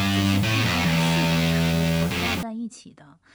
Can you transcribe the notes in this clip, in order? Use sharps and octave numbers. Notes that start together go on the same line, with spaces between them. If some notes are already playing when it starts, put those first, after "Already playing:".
Already playing: G2
A2
F2
E2
F2